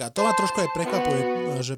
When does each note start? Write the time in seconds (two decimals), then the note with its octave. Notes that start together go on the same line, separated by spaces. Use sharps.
0.16 C5 A5
0.83 B3 F#4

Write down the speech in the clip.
a to ma trošku aj prekvapuje, že